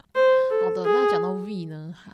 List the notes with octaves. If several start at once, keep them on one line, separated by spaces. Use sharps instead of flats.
C5
A4
G#4